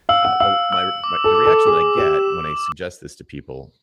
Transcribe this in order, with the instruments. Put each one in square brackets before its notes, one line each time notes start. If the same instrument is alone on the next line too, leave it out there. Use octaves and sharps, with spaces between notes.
[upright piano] F5 [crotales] E6
[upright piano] F#5
[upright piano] F5 [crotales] E6
[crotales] E6
D6
[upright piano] A4
[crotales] D6
[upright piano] A4
[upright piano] G#4 [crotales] D6
[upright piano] G4 [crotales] E7